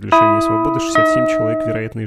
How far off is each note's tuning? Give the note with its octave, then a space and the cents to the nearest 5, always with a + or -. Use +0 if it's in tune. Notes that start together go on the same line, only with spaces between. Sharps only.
E4 +0 B5 +0 D#6 +10
D#4 +0 D#5 +45